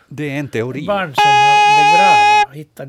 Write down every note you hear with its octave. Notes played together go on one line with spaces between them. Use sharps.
G#4